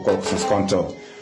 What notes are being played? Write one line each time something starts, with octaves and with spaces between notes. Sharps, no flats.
A3
A3 D4
A3
C4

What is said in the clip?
koliko sam skontao,